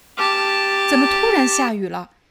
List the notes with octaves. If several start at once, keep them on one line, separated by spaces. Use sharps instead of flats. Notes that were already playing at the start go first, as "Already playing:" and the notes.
G4 A5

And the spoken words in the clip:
怎么突然下雨了？